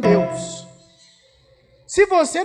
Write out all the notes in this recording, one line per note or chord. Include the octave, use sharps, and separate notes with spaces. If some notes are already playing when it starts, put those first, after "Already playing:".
F3 E4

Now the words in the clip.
Deus. Se você